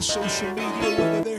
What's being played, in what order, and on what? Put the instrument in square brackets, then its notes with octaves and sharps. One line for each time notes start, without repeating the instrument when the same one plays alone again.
[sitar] A#2 [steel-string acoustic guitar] D#5
[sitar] F#2 A2 G3
[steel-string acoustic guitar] F#4
[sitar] F#2 D#5
[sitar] C#4 A4 C#5 [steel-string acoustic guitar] E4 F4 E5
[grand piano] E3 [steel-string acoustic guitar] G4 D#5 E5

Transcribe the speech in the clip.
social media, whether they're